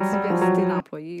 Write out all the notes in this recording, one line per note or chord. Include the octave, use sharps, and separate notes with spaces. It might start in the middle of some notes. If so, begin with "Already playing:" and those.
Already playing: F#3 G3
G3
F3
F#3